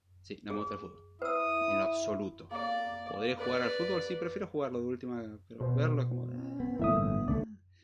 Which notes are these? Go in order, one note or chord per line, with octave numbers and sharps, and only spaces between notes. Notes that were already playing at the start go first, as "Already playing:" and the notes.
G#4
E4 B4 D#6 E6
A#3 D5
B4 D5
B2 C5
B3
G1 A2 E3 A#3 E5 D#6
C#2 D3 A3 D5